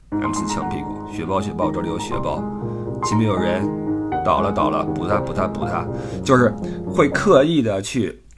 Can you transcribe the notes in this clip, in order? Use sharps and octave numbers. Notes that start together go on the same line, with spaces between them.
G#2 A#5
C6
G#3 C6
A#5
D#3 F#5
G#2
G#2
G#3
D#3 A#5
G#2 A#5
A#5
C2 C6
G#3
A#2
C2
C6
G#2 A#5
G#3
D#3
G#2
D#2 F#5
G#3
D#3
D#2
C2 C5
G#3 D#5
A#2 F5
C2
F#2
G#3
F3
F#2
C#2 C#5